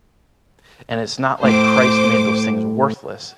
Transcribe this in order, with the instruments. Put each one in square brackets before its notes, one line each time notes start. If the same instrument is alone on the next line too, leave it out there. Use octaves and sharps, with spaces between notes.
[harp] A2 [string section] C5 D6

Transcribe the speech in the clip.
And it's not like Christ made those things worthless.